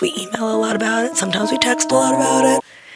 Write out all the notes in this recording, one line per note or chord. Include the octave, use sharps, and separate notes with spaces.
D#5
E4
E4
D#4
C3
A#4